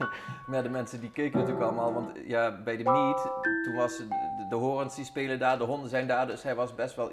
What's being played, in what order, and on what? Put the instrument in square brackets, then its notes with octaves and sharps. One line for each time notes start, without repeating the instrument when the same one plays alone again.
[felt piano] C#6 F#6
C2 E3 F#3 G3 C5 C#5
[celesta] C5 G5 B5 D6 E6
E4 G6 A6
G5